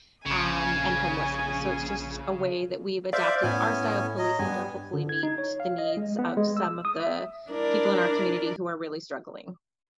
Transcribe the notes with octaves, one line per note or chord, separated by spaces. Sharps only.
A#1 C#3 G#5
C5 D5 E5 F5
A2 B3 C#4 G#5
F#3 D#5
G2 B3 G#5
D3
G#6
D#4
C#5
F5
D#5
G#3
B3
G#3
E6
D#6
E5
D4 E4 A#4 D5